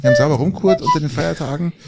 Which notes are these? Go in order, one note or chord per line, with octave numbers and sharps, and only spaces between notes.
D5
E5
B5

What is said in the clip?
Die haben sauber rumkurt unter den Feiertagen.